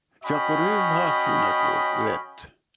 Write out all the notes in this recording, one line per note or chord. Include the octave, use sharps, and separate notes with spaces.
C#4 F#4 D#5 G5 B5